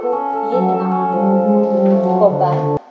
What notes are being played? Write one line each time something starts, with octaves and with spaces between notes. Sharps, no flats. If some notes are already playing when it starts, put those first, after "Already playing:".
Already playing: F4 A4
C#4
A4
F#3 A4
A4
F#3
C#4
F3 G3
F3
G#3
F3
F3 G3
A3
F#3
F3
D3 D4
A3
D3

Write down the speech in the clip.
ku 1. Po B